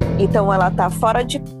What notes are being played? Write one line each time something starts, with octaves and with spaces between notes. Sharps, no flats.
E1 A#2 E3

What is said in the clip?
Então ela tá fora de,